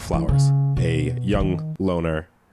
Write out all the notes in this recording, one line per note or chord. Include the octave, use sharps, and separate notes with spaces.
E3
C#3
B2
E3
D#3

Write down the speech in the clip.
Flowers, a young loner